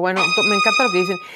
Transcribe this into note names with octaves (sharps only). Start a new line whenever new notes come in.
D#6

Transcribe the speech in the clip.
Bueno, me encanta lo que dicen.